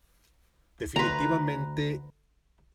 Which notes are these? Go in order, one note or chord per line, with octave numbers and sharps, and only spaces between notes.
D2 B4 A#5 C6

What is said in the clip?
definitivamente,